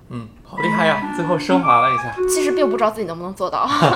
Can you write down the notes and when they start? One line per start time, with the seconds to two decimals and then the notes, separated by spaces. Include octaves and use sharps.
0.58 B5
1.02 D4
1.49 C#4
1.64 D6
1.98 G#5
2.17 F#4